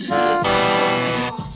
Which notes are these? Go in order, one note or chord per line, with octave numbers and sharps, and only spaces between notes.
D3 F4
F2 B2 E3 G3